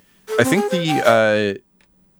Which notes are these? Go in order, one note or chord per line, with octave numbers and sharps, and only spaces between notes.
A4
C4
G#4
C5
G5
D#5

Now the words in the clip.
I think the uh